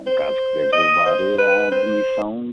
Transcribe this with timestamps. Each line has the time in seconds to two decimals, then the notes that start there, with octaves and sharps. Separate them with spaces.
0.07 C5
0.72 D#5
1.06 C5
1.38 B4
1.71 C5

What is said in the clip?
um caso que deve levar à admissão